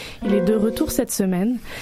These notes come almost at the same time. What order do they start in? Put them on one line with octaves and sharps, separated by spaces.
A#3 B4 F#4 C5